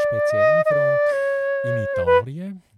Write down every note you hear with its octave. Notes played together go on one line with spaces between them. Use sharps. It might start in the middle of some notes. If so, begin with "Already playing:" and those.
Already playing: D5
D#5
D#5
D5
C#5
C5
B4